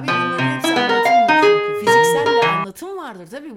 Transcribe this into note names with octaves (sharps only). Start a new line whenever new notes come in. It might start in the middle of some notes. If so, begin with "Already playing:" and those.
F3
C3
E4
B3
A#4
F5
D#4
G#4
A#4
A#4
E3